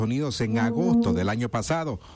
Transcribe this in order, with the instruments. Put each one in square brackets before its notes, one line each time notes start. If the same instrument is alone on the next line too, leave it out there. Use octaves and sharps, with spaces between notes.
[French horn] A#3
A#3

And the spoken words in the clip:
Unidos en agosto del año pasado.